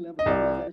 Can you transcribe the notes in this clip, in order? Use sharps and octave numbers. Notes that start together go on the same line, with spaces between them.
D#5
C2 D5